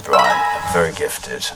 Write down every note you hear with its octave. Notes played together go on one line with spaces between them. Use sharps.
E6
B5
A#5
G#5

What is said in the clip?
bright and very gifted.